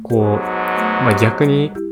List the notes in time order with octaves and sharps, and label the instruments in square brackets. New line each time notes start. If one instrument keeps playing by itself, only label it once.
[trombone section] G#2 B2 F#3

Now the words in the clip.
こう、まあ逆に、